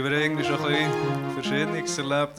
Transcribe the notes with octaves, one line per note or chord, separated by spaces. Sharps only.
D#3
F4
F5
D#3
G#4 G#5
F4
C#3
F4
G#3
F4
F3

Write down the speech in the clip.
haben wir eigentlich schon ein bisschen Verschiedenes erlebt.